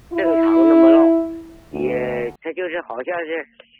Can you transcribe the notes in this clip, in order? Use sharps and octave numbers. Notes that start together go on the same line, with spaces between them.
E4
D2